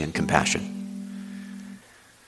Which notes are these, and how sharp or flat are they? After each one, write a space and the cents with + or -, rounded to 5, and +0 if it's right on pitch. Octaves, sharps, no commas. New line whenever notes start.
G3 +0 A#3 +45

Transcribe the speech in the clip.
and compassion.